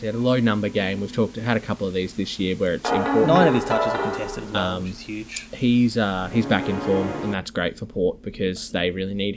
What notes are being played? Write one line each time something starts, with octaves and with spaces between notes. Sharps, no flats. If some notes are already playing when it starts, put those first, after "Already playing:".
B3
A#3 C#4 D#5
C#4 D4
G3 G#4 B4
D5 E5 B5
G#3 G4
B2 D3 C#4 D#4 F4 G#4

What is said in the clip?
He had a low number game. We've talked had a couple of these this year where it's important. Nine of his touches were contested as well, Um, which is huge. He's uh, he's back in form, and that's great for Port because they really need